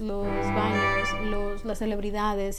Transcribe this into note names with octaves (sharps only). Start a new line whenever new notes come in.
G2 E3 G3
D5